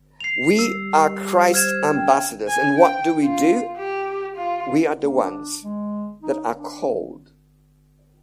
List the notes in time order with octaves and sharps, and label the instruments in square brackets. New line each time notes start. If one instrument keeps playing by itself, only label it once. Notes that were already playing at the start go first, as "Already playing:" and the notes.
[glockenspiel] C7 F7
[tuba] G3 [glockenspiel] E6
[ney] C5 [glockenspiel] F6 G#6 E7
[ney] G5
[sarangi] G#5
G5
F4
G4
F4
[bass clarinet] A#3
D4
G#3
D#4
D4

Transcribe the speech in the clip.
We are Christ's ambassadors. And what do we do? We are the ones that are called